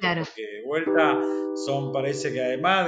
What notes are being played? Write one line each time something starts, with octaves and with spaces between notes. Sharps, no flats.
D#4 G4 B4